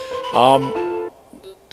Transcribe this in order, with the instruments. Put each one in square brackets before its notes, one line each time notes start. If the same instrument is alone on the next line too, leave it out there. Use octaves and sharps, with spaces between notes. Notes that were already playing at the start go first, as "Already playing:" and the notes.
Already playing: [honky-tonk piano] C5
[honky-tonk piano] B4 [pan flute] C6
[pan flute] B5
[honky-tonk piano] B4 [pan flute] A5
[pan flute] B5
[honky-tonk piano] A4 [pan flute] C6
[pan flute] B5
[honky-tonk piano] F4 [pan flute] A5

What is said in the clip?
啊，